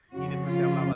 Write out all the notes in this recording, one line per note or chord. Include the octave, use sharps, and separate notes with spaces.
F2 C#3 F3 F#4
F4